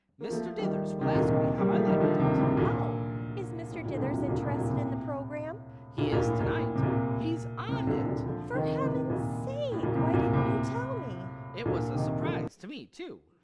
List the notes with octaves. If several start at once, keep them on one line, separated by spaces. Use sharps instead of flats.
A#3
F3 A3
D#3 G3
C3 D#3
A#2 D3
C3 D#3
G3 A#3
F3 A3
D#3 G3
D3 F3
C3 D#3
A2 C3
A#2 D3
A2
A#2
D3
A2 C3
A#2 D3
A#2 D3
A2 C3
A#2
A2 C3
A#2 D3
A#2
A2
A#2
A2
C3
A#2
A2 C3
A#2 D3
A#2 D3
D3 F3
C3 D#3
A2 C3
A#2
A2
A#2
A2 C3
A#2
A2 C3
A#2 D3
C3 D#3
D3 F3